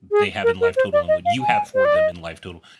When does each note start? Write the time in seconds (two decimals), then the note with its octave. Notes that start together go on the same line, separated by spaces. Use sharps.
0.11 G#4
0.44 A#4
0.61 A#4
0.76 C5
0.93 D5
1.08 D#5
1.26 F5
1.41 G#5
1.74 C5
1.85 D5
1.96 D#5